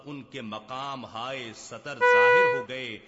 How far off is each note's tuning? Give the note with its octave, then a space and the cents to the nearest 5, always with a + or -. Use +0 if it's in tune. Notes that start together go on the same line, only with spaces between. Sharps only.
B4 -10